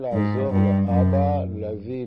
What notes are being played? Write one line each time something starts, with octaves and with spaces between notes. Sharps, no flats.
G#2
G2
F#2